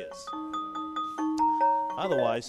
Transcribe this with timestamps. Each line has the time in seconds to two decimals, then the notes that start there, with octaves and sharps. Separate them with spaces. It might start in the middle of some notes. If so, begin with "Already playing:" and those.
Already playing: C#5
0.11 C#6
0.27 D#6
0.33 D#4 C#6
0.53 D#6
0.75 D#4 D#6
0.96 D#6
1.18 D#4 C#6
1.39 A#5
1.61 C#5 A#5
1.90 C#6
2.04 F#4
2.12 C#5
2.18 D#5